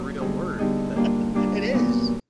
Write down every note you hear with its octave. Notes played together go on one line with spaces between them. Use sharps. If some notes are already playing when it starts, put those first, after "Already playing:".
Already playing: F#3 A#3 D4
D3 G3 B3 D#4 G#4
D3 G3 B3 D#4 G#4
G3 A#3 D4 F4
G3 A#3 D4 F4
A#2 F#3 B3